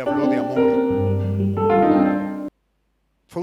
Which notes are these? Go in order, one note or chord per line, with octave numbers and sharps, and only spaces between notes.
D4 G4
C4
G4
C4 A#4
C4
G2
G3
G3
G3
G3 A4
F4
G3
D#4
C4 D4